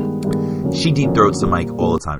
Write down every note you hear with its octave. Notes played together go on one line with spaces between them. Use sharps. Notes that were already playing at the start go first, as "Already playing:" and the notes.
Already playing: G2 D#3 G#3 B3
G2 D#3 G#3 B3
F2 D3 F#3 A#3 C#4
F2 D3 F#3 A#3 C#4
A#2 G3 A#3
A#2 G3 A#3